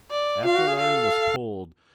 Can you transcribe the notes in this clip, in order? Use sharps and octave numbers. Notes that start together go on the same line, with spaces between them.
D5
F4 F5
F#4
G#4
A4 F5